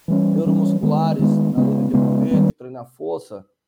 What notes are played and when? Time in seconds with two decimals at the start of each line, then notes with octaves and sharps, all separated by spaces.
0.08 E3 G3 C#4
0.46 E3 G3 C#4
0.83 D#3 G#3 B3
1.19 D#3 G#3 B3
1.57 C#3 G#3 B3
1.93 C#3 G#3 B3
2.31 D#3 G3 B3